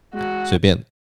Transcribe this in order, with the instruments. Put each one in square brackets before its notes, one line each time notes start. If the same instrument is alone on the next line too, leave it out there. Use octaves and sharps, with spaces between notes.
[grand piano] G#3 [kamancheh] F#4